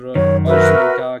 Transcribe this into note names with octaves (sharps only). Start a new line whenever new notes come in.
F#2 D#3 C#5
F#4 A#4 B4 E5